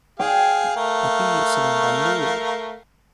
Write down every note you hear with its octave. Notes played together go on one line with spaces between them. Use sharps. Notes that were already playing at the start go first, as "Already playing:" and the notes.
G#4 F5 G5
A3 A#4 F5